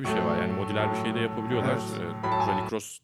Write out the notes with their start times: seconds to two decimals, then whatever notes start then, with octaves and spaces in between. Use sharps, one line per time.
0.04 A2 F#3 A3 C#6
0.78 A2 F#3 A3
1.50 A2 F#3 A3
2.23 A2 F#3 A3 B5
2.32 A5
2.40 G#5
2.48 A5